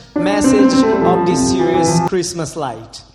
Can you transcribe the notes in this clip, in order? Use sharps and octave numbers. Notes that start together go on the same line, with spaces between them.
D4
C4
C4
C4
A3
G3
F3
C3
E3
E3
F3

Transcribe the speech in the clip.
message of this series, Christmas Light.